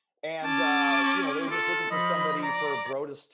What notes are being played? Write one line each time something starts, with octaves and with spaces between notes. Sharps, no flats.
C#4 A5 D6
F4 A4
F3 D#5 B5
D5 A#5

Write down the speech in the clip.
and uh, you know, they were just looking for somebody for Brodus